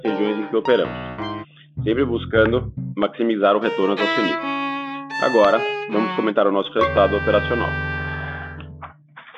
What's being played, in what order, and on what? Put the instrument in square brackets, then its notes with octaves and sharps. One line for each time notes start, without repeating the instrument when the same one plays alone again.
[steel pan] D4 C5 [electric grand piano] A#4 G5
[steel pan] D#4 G#5 B5
[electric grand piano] A#5
B1
[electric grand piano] G#2 [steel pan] E4 G5 C6
[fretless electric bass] D2 B2 C4
F1 C4
C2 G#2
C3 F#3 C4
[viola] A#4
E4
C#4
A5
G#4
F#3
[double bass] E2 D3 [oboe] G4 [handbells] C#5 C#6 C7